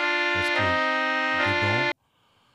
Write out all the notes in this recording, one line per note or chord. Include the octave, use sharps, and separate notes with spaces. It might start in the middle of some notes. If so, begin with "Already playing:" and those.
Already playing: D4 F4
C4 D#4
D4 F4